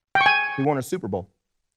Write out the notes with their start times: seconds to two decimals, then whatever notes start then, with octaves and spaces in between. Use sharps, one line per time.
0.15 G5
0.21 C#6
0.26 G#5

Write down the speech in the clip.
He won a Super Bowl